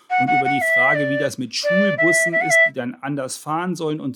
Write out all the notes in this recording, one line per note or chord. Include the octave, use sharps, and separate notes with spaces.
F#5
F#5
F#5
E5
D5
D5
E5
E5
F#5
E5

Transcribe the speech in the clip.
und über die Frage, wie das mit Schulbussen ist, die dann anders fahren sollen und